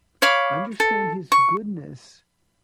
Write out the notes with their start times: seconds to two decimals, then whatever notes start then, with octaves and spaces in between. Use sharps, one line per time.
0.22 C#5 F5 B5 D6
0.80 A4
1.32 C#6